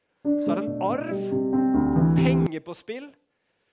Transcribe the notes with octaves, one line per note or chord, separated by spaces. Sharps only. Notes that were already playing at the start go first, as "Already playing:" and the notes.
D4
A3
B2
B2
G3
C3
C4
D2
E3
C3